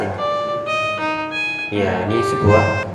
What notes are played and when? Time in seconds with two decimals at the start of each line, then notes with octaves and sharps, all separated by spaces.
0.18 D5
0.67 D#5
1.00 D#4
1.32 G#5
1.74 A3
2.09 G4
2.49 C5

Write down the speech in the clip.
ini Ya, ini sebuah